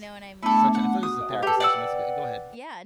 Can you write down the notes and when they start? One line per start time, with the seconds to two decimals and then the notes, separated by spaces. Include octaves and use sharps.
0.43 A3 B3 D4 E4 A4
0.75 F#5
1.03 F#4 D#6
1.43 G4 A4 B4 G5
1.60 D5 F#5 E6